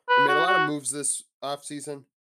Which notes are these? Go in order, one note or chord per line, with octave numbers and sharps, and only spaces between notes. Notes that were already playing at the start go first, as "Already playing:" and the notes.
B4
F#4
F#4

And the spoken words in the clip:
They made a lot of moves this offseason